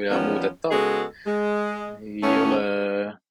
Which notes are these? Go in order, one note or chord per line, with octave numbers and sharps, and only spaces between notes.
E2 D#3 F3 G3 B3 C#4
C#3 G#3 B3 F#4 G#4 A4
G#3
D#2 A3 B3 C#4